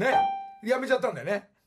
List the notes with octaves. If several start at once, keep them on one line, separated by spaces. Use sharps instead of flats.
G5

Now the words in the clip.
ね。やめちゃったんだよね。